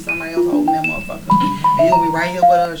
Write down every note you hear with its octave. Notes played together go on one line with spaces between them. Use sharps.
D#7
F4
D4
G5
E7
B5
B5
E5
A#5
F5